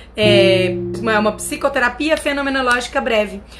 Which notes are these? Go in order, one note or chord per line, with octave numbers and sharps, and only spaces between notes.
A#2 F#3 F4